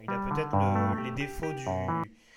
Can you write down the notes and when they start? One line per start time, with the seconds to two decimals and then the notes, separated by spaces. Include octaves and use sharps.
0.08 G3
0.31 D3
0.53 G2
0.75 A3
0.98 G4
1.21 G4
1.43 G4
1.67 F#2
1.88 E3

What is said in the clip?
Il a peut-être le- les défauts du,